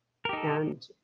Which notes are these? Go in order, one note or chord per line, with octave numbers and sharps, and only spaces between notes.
D#4 G4 A4 A#4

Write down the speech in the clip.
And